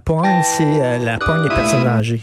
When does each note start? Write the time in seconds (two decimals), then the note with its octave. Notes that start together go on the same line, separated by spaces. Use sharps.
0.23 E3 G5 A5 A#6
1.21 G2 D6 D#6 F#6
1.50 A#2 A3 E4 F4 D#6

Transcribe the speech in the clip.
porn, c'est euh, la porn des personnes âgées.